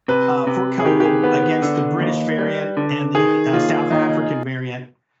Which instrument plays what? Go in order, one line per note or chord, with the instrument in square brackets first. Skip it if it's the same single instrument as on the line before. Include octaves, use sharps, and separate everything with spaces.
[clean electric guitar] C3 [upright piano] B4
[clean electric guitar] C3
[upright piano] G#4
[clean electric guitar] D#3 [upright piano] G4
[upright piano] G4
G#4
[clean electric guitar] B3 [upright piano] B4
[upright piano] B4
[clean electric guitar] D3
D#2
G3
D3
[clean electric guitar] D#3 [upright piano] G#4
[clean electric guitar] D#2 [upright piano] F4
[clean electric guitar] D#2 [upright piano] D#4